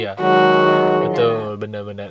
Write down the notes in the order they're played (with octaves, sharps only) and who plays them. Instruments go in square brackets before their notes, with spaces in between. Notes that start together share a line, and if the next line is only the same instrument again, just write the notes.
[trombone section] D#3 F#3 G#3 [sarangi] F#4